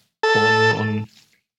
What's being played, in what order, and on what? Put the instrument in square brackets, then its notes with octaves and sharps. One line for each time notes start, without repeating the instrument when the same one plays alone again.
[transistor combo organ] A4